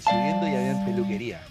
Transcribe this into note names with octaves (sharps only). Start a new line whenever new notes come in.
G3 D5 F5 A5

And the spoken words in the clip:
subiendo y había peluquería.